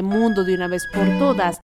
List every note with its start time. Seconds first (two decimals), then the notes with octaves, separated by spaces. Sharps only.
0.11 F5 G#6
0.93 F#3 D4 B4 D5